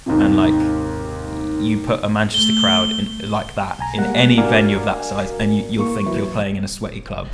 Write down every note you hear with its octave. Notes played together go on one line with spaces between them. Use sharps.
D#2 G#2 C3
A3 G7
B1 G#5 A#5
G3 G#3 A#3 F#5
D4 F#4 A#4 D5 F5 G#5
E3 A#3 C#6
E3 F#3 E4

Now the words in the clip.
and like you put a Manchester crowd in like that in any venue of that size, and you, you'll think you're playing in a sweaty club.